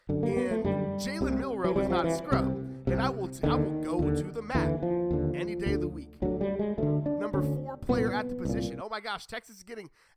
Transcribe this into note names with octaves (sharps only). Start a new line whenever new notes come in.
F#2 D3
A#3
B3
A3
F#2 D3 G3
C2 C3
F#3
C2 C3 G3
F3
E3
C2 C3
C2 C3
D#2 D3 D#3
D#2 D3
D#2 D3 E3
F3
D#2 D3
D2 D3
D2 D3 F#3
G3
G#3
D2 D3 A3
D4
D2 D3 C#4
C2 A#2 B3
C2 A#2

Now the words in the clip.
And Jalen Milroe is not a scrub, and I will t- I will go to the mat any day of the week. Number four player at the position. Oh my gosh, Texas is getting